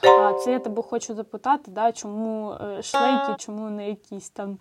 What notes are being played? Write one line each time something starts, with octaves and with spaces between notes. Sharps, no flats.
G4 C5 D5 F#5 A#5 C6
C#4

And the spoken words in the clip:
А це я тебе хочу запитати, да, чому е, шлейки, чому не якісь там